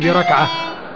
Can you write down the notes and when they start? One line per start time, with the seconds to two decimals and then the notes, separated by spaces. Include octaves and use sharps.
0.03 C4
0.11 E5
0.20 F5
0.28 F#5
0.37 E4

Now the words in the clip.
بركعة